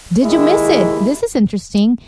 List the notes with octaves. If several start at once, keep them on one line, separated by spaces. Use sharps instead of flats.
D#2 G#3 E4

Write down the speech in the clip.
Did you miss it? This is interesting.